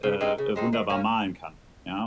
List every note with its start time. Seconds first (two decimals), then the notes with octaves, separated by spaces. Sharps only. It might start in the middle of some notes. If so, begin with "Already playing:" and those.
0.03 C#3
0.21 G#3 C4 D#4
0.38 C#3
0.56 G#3 C4 D#4
0.73 D#3
0.90 A#3 C#4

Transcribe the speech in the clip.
äh, äh, wunderbar malen kann. Ja,